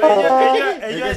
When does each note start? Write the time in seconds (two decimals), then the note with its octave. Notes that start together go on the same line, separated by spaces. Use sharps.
0.02 D#4
0.09 G#3
0.16 G3
0.23 E3
0.29 C4